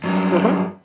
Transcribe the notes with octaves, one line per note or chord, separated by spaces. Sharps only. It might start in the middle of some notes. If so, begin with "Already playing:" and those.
G2 F#3